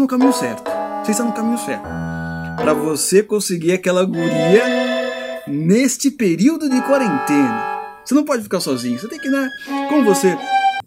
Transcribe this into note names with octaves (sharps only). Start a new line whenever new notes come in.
G#3 B3 E5
G#3 D4 E5 G#5
E2 F#6
D#3 G3 B3 A4
B3 C5 E5 A6
G3 A4 G#5
D5
G#6
C#4
G5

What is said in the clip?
no caminho certo. Você está no caminho certo. Para você conseguir aquela guria neste período de quarentena. Você não pode ficar sozinho, você tem que, né? Como você